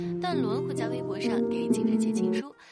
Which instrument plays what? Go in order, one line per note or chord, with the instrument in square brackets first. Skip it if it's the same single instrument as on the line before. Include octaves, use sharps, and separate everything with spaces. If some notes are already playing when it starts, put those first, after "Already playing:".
Already playing: [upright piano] F3
C3
D#4
A#3
A3
F#3